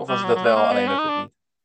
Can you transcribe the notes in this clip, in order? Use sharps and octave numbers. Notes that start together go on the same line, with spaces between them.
G3
F#3
F#3
A3
A#3
B3
C#4
D#4
D4